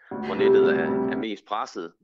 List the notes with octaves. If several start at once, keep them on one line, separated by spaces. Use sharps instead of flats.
D2
C3 G3
D2
C3 G3